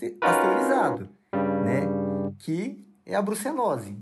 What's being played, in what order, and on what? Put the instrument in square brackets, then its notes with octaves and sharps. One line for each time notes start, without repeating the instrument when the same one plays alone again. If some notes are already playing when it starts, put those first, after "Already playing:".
[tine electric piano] C#4 D#4 F4 F#4 A#4 B4
G2 C#3 G3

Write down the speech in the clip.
pasteurizado, né? Que é a brucelose.